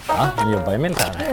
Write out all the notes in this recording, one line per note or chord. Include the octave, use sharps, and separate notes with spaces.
D#3 A#3 D#4
F#4
A#4
C#3 A#3